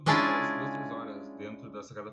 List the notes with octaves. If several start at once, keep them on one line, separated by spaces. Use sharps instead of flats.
G#3 C#4 D4 E4 F4 G#4